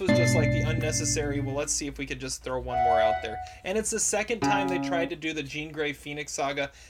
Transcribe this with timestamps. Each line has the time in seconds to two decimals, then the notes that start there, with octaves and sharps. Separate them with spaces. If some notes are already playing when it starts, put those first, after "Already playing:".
0.08 G#2 B2 D4 A6 C7
2.71 E5 F#5
4.42 C#3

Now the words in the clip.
was just like the unnecessary. Well, let's see if we could just throw one more out there. And it's the second time they tried to do the Jean Grey Phoenix saga